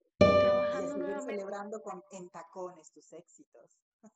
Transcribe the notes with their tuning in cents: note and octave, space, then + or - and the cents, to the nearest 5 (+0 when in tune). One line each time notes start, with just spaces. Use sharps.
D5 +15